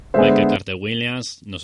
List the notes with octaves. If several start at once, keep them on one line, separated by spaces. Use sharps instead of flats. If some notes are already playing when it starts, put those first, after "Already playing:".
D3 G#3 B3 C5 E5